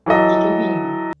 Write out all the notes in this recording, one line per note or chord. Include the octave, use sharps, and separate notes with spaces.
E3 F#3 A4 D#5